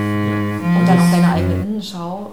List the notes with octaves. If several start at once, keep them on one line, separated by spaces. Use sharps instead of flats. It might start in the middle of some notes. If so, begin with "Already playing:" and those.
Already playing: G#2
F3
F#2